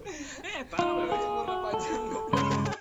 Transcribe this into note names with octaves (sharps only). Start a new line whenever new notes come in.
D#4 F4
G#4
F#4
A4
C#2 G2 G#3 C#4 B5 C6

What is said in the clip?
eh, tak Lu wewe. cungurnya panjang goblok